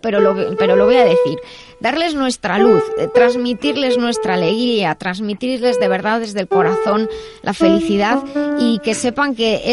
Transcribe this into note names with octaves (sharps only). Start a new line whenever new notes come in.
A4
A4
B4
G4
A4
B4
A4
B4
A4
B4
G4
A4
E4
C#4
D4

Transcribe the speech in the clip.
pero lo pero lo voy a decir. Darles nuestra luz eh, transmitirles nuestra alegría transmitirles de verdad desde el corazón la felicidad y que sepan que